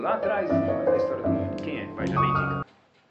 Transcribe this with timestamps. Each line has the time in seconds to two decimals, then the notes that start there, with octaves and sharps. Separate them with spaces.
0.09 C#5
0.23 D5
0.36 D#5
0.50 G1 G2 E3 D5 E5
0.68 C#5 D#5
0.87 C5 D5
1.24 G1 G2 E3 D5 E5
1.99 C#2 C#3 F#3
2.16 C#6 D#6
2.35 D#6 F6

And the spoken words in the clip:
Lá atrás, no começo da história do mundo. Quem é? Vai, já dei dica.